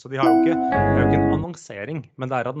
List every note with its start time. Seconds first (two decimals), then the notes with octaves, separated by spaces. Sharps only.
0.23 C4 E4 F#5
0.72 G1 C#3 G#3 C#4